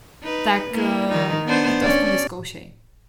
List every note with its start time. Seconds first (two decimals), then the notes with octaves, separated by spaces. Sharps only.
0.23 D#4 B4
0.71 A#3 E4
1.09 D#3 F3 D#4
1.45 B3 D4 C5
1.82 C#4 D4 D5